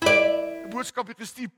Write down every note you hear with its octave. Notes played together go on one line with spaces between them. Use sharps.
E4 D5